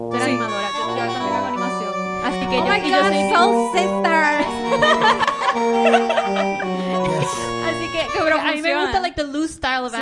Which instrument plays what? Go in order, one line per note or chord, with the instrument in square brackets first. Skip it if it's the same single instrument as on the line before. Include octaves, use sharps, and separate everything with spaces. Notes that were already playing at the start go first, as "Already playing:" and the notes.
Already playing: [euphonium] A#2
[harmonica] D5
C#5
D4
E4
[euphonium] A#2 [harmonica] F#4
[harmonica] G4
F#4
[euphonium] G2 [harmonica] E4
[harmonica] A#4
B4
[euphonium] F#3 [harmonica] D5
[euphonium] F#3 [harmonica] D5
[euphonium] F#3 [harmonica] F#4
[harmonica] A#4
G4
F#4
[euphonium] G3 [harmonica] G4
[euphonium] A#3 [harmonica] A#4
[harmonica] B4
[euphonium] G3 [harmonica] C#5
[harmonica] B4
A#4
C#4
D4
E4
[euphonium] A#3 [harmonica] F#4
[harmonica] A#4
B4
E5
D5
C#5
D5
C#5
G4
[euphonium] A#3 [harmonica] A#4
[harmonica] G4
F#4
G4
A#4
G4
[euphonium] G3
[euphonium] F#3 [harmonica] F#4
[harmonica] C#5
B4
A#4
B4
C#5
[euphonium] A#2
[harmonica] D5
E5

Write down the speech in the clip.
Tú eres Sí. animadora. Yo, yo también hago animación. Así que Oh yo, my y yo God, soy bien- Soul Sisters. Así que, que Pero a mí me gusta like the loose style of Sí.